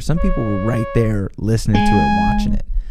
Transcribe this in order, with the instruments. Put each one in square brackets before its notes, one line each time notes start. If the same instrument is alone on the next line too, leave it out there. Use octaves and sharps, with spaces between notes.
[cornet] C#5
[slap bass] G#3 [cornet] G#5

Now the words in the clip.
Some people were right there listening to it, watching it,